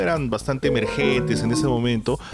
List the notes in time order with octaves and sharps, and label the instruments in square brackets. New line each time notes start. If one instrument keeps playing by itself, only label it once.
[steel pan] A3 [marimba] A4 B4
[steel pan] A#4 C5
[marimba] A3 [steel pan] F#4 B4
[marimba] D#3
[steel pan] A#3 D4
[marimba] D#4